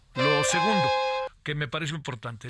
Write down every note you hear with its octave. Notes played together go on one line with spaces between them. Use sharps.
C5 D5
C5 G#5